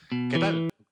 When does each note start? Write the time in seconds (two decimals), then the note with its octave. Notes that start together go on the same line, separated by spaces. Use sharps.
0.12 B2
0.35 E3